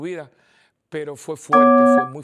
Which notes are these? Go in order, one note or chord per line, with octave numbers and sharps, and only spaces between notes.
B3 C#5 D6